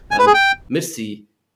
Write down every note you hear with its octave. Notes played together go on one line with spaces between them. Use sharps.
G#5
B4
G#4
G5